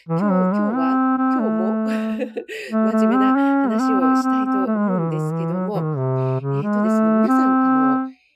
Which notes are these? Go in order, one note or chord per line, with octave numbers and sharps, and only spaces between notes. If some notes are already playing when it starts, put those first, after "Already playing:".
E3
G#3
F#3
G#3
C4
C4
A3
A3
A3
C4
C#4
A3
C4
C4
C4
C4
A3
G#3
F#3
E3
D#3
E3
F#3
E3
D#3
C3
C#3
G#3
A3
C4